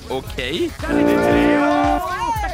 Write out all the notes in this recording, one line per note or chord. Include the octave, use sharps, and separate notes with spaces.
A#1 D4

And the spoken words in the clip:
OK. Danny Treo!